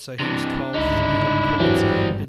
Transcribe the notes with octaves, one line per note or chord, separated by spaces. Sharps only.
C3 E3 D4
G1 C#2 G#2 D#4 E4
G#1 E2 G2 E3 F#3 G3 C4